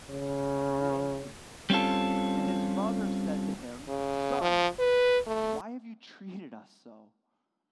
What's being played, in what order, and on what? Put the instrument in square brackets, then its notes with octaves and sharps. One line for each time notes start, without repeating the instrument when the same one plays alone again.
[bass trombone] C#3
[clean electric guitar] G3 C4 C#4 F4 A4
[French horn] C#3
F3
B4
A3